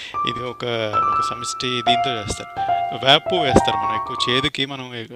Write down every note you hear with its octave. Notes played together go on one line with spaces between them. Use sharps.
D6
E6
D6
E6
F5
G5
F5
E5
F5
G5
A#5
C#6
C#6
C#6
D6
C#6
D6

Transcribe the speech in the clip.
ఇది ఒక ఒక సమిష్టి దీంతో చేస్తారు. వేపు వేస్తారు మనం ఎక్కువ. చేదుకి మనం